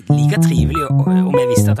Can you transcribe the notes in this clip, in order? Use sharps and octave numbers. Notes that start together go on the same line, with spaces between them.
D3
E3
D2
E6
C#3
F#3
B4
G#2